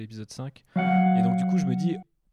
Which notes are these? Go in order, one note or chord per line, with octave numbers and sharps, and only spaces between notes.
F#3 F5 F#5